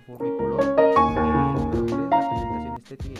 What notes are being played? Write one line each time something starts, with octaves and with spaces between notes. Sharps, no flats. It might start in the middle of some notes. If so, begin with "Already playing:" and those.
C#4 A#4
C#2 A#4
C#4 C#5
C#4 A#4 D#5
D#2 G#5 C#6
D#2
C#3
D#2
A#2
C#4
C#4 F5 A#5
A#2
D#2